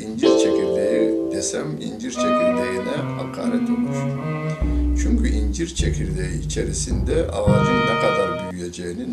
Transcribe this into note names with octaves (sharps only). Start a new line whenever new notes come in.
E4 G4 A4 C5 D5
B3 D#5
B4
C3
A#3 B3
C#3
D#3
B1 D4
G#1 D#2 D3 D#3
A#1 E2 G#2 B2
B2 D3 G3 A#4 D#5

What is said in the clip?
incir çekirdeği desem incir çekirdeğine hakaret olur. Çünkü incir çekirdeği içerisinde ağacın ne kadar büyüyeceğini,